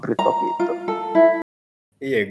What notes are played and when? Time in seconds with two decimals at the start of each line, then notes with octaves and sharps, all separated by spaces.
0.19 A#5
0.59 F4
0.88 A4
1.15 E4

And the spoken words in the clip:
Britpop gitu. Iya,